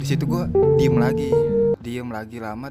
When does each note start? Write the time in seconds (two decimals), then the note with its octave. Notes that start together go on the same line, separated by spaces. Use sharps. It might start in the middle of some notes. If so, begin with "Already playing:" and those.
Already playing: C#3
0.11 E3
0.28 A#3
0.44 F2
0.55 G4
0.63 C#3 A4
0.79 E3
0.97 A#3
1.14 F2
1.31 D3 A#4
1.49 G3